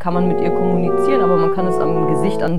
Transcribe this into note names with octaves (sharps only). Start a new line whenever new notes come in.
B2 F#3 A#3 G#4
G4
A2 E3 A3 F#4
F#4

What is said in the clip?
kann man mit ihr kommunizieren, aber man kann es am Gesicht an